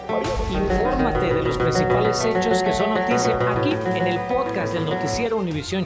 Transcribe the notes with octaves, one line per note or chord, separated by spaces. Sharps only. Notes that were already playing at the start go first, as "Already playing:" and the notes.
Already playing: F#3
A3
A3
A3
D#3
F#3
D#3
D#3
B2
B2
B2
B2
F#3
B2
B2
A3
F#3
F#3
A3
A3
F#3
B2
B2
B2
A2
A2
F#3
F#3
B3
B3
A2
A2
A2
F#3
A2